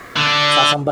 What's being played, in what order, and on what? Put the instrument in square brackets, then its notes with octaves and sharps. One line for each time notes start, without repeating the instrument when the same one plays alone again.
[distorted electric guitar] D3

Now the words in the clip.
Sasamba